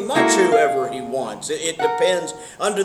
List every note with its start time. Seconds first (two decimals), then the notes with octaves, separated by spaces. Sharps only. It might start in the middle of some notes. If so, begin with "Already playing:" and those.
0.15 G#3 A#3 E4 F#4 A4
0.52 G#4 F5
1.79 A#4 F#5